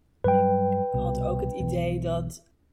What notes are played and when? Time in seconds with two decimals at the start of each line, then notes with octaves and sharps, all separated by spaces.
0.24 G2 F#3 G3 B4 G5
0.94 C2 B2
1.60 E1 B1 E2